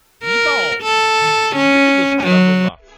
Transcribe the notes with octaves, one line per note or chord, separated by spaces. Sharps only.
A#4
A4
C#4
F#3